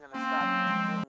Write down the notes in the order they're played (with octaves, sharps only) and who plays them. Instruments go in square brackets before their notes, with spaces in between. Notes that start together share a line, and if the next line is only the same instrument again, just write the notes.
[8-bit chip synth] A#3 C#4 [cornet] C4
[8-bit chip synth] F#3 A#3
F3 G#3